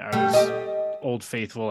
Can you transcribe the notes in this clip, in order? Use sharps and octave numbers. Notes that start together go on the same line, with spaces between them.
G3 A3
G4 D#5